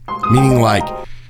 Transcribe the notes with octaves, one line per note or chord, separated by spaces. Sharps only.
C6
D#6
G5
D#5
F5
A#5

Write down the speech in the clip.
meaning like